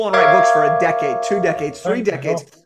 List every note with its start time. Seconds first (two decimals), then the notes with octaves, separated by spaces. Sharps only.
0.13 A#4 C#5 E5 F5 D6 G#6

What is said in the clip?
want to write books for a decade, two decades, three decades,